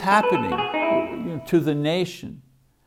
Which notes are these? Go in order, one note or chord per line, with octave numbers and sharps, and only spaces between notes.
A4
B4
A4
F#4
G#4
D#4
E4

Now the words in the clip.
happening you know, to the nation?